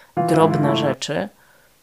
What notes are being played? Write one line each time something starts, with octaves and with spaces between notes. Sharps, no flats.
E3 F4
E4
G#2
F4
A3
E4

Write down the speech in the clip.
drobne rzeczy.